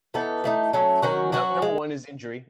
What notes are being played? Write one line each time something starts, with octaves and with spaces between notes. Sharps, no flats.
E3 B3 D#4 A4
E3 A3 D#4
F#3 A3 C#4
D#3 F#3 C#4 F#4
F#3 C#4 F#4
G#3